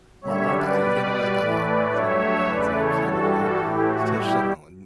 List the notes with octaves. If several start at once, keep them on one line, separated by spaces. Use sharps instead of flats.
F#2 D3 G3 C#5 E5
B4 D5
B2 G3
A2 E3 A3
G2 F#3 A3 C#5 E5
E2 C#3 E3 A3 B4 D5
A4 C#5
G2 E3 G3 F#4 A4
F#4 A4
A2 E3 A3 E4 G4
F#4
B2 G3 E4 G4